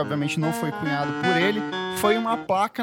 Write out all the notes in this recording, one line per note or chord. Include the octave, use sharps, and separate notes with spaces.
G#2
D#3
A#3
G#3
C#4
D3
B3
D3
D3
F#3
F4
D#3